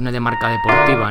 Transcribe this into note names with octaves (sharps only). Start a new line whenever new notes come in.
A#5
D3 A#3 F4 F#4 E5 D6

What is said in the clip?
ni de marca deportiva